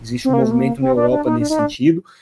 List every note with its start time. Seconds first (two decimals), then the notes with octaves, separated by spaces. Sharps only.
0.25 C4
0.33 A#3
0.43 A3
0.51 A#3
0.82 C4
0.96 D4
1.11 D4
1.26 D#4
1.40 D4
1.50 D#4
1.59 D4